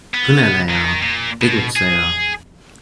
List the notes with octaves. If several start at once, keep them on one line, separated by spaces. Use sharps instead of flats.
B3
D#3
A#2
B2
G#4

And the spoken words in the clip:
kõneleja, tegutseja.